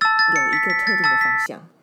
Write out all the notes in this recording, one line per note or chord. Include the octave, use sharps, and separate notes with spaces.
A5 E6 A6
A6
C#7
B6
B6
A6
A5 E6 A6
B6